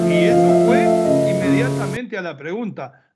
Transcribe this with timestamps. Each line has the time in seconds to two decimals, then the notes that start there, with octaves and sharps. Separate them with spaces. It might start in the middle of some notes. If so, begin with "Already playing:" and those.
Already playing: F3 A3 E5 F5
0.11 D#5
0.30 F3 F5
0.48 E5
0.67 A3 F5
0.86 E5
1.05 C#3 D#5
1.42 C#3